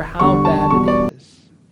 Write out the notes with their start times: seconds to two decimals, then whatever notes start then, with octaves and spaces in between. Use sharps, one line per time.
0.20 E2 D3 G3 C#6
0.45 A5
0.71 E2 B2 G3 C#6
0.88 D5